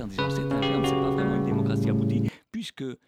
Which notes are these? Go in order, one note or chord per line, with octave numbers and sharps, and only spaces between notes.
C#3 B4
C#3
G4
C#3 F#4
G3
A2
A2